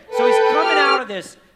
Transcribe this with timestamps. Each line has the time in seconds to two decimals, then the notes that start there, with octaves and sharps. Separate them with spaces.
0.11 A4 B4 G5
0.60 G4 F6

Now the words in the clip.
So he's coming out of this,